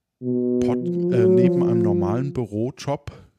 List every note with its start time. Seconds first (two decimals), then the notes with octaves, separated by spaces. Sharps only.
0.22 B2
0.81 F3
1.11 F#3
1.41 F3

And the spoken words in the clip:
Pod, äh, neben einem normalen Bürojob